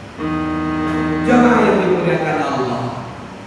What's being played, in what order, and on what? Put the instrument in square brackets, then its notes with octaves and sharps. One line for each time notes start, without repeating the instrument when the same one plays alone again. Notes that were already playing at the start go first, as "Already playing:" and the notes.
[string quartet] E2 D#3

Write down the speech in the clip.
Jamaah yang dimuliakan Allah,